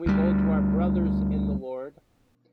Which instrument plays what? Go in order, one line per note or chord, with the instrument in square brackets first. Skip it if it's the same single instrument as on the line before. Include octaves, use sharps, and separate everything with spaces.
[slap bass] D2 G3